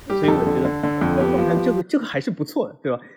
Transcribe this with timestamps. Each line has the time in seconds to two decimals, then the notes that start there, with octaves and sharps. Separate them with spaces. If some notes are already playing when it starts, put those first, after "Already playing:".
0.10 G3 G4
0.23 G4
0.28 F2 A4
0.47 D3
0.65 D3
0.83 D3
1.01 F2
1.20 B3 G4
1.38 F3
1.57 F3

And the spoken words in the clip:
所以我觉得，这个这个还是不错的，对吧？